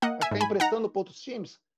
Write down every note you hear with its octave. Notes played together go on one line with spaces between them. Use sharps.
A#3 D#5 F#5
E5 G#5
G#2
G#5 B5
D#4 F#5 A#5